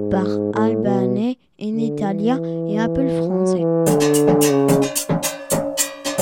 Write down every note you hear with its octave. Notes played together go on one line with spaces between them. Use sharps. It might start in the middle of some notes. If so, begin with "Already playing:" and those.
Already playing: G#2
A2
B2
D3
E3
F#3
E3
D3
C#3